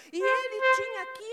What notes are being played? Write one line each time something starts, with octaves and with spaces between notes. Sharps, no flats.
C5
C5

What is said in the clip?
E ele tinha que